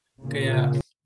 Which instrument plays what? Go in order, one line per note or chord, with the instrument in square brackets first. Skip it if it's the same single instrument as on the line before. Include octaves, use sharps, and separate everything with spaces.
[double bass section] A#2 C#3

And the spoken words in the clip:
Kaya